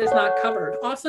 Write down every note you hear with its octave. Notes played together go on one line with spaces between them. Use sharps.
A4 C#5 F#5